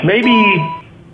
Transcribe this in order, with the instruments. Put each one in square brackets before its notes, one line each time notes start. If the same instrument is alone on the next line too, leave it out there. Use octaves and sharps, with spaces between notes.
[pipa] E4 B5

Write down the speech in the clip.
Maybe